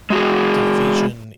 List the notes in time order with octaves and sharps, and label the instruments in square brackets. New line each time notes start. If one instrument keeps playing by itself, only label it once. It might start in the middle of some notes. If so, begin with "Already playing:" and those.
[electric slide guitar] G#3 F#4 G#4